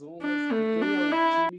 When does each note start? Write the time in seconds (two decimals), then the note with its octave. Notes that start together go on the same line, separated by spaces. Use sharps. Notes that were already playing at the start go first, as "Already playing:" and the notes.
0.21 D4
0.52 A3
0.82 D4
1.12 E4